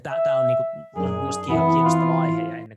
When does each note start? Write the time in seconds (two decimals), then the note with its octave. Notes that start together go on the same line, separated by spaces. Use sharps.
0.11 E5
0.96 F#2 D4 G#4
1.49 E3 B3 C4 E4
1.85 F4